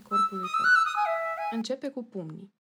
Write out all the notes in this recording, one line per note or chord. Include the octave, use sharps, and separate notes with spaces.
E6
D#6
E6
F#6
E6
D#6
G#5
E5
G#5